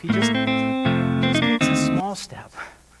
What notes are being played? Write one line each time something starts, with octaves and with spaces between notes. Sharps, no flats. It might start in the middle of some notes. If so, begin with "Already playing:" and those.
A2 A3 A#3
A#3
C4
C4
F2 C3 F3 A3
C4
D#4
A#3 D4
D#2 D3 A3 C4 D#4